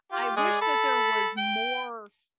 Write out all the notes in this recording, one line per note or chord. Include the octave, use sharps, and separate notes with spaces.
F4 G4
G#3 G#4 D5
A4 B5
G5